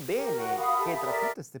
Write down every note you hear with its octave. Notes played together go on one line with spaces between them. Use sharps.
G4 A#4
F#4 F#5
F5 B5 D#6
G4 A4 E5
A#4 D5 E5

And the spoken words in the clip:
bene che tra tutte queste